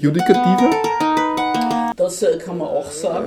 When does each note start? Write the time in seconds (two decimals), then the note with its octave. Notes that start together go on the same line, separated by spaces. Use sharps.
0.19 F#5
0.34 B3
0.58 A#4
0.72 A4
0.84 A#4
1.00 D#4
1.17 B4
1.37 F#5
1.54 A#3
1.71 A#3